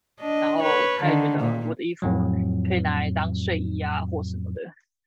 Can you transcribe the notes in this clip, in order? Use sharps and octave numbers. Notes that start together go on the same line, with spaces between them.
D4 D#5
B4 C#5
D3 D#3
A#2
F2 A2 F#3